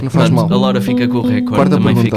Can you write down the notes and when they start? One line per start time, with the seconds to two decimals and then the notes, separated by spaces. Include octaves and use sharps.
0.14 E3
0.51 G3
0.88 B3
1.24 B3
1.61 F#3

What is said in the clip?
Não faz Pronto, mal. A Laura fica com o recorde. Quarta também pergunta.